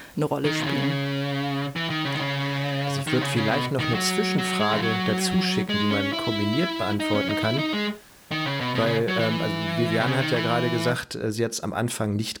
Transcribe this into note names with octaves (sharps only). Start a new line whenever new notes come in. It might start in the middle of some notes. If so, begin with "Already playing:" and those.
D#3
B2
C#3
E3
D#3
C#3
D#3
C#3
D#3
C#3
C#3
B2
D#3
F#3
F#3
G#3
E3
F#3
G#3
C#4
E4
D#4
C#4
D#4
E4
D#4
G#3
D#3
C#3
B2
B2
C#3
F#3
E3
B2
C#3
D#3
E3